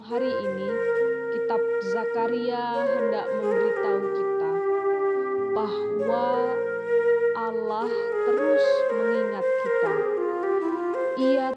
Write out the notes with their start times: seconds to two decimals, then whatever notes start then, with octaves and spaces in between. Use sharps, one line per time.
0.10 A#4
0.18 C5
0.43 C5
0.69 A#4
0.95 A#4
2.75 C#5
2.87 C5
3.00 A#4
3.25 C5
3.42 G#4
3.52 A#4
3.76 G4
4.02 G4
5.56 G#4
5.99 C#5
6.07 C5
6.33 A#4
7.81 G#4
7.87 A#4
8.12 G#4
8.38 C#5
8.64 C5
8.90 A#4
9.15 C5
9.41 C5
9.66 A#4
9.86 G4
9.92 G#4
10.17 F4
10.43 G4
10.61 E4
10.69 F4
10.94 C5
11.20 C5